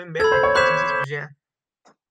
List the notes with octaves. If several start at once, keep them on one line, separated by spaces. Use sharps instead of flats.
A4 B5 E6 G#6
C5
C#5
C5 B5 D6 F#6 B6 E7